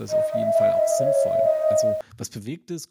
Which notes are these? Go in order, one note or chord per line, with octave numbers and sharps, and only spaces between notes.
D#5
E5
E5
D#5
C#5
E5
D#5